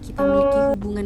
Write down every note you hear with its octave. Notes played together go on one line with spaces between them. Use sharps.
C#4